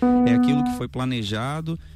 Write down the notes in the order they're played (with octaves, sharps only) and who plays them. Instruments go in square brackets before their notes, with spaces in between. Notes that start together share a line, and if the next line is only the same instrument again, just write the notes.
[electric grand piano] B3